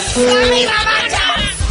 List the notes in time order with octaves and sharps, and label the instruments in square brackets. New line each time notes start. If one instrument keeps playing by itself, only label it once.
[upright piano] B3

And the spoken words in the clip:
¡A mí la bacha!